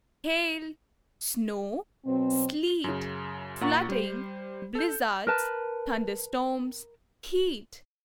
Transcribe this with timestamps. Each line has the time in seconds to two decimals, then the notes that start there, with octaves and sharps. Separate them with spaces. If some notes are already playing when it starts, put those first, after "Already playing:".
2.05 B2 F#3 C4
2.84 F#2 C#3
3.61 A#2 F#5 A#5 C#6
3.89 G3 C5
4.75 A4 G6
5.27 A#4 B4 A5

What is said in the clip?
hail, snow, sleet, flooding, blizzards, thunderstorms, heat,